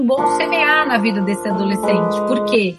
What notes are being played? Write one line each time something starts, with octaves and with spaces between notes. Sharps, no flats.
F3 A#3 D4
A3
G#3 B4 D6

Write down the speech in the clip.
bom CMA na vida desse adolescente. Por quê?